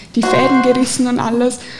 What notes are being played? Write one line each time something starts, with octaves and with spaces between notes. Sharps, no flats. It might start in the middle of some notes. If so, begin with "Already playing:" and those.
F#4 C5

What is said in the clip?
die Fäden gerissen und alles.